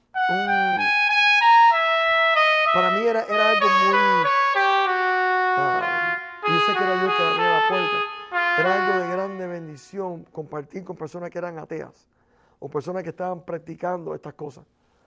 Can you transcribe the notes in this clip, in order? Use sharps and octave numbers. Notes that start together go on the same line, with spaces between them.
F#5
G5
G#5
G#5
A#5
E5
D#5
E5
D#5
C#5
B4
C#5
G4
F#4
F4
G#4
F#4
G#4
A4
G#4
F4
F#4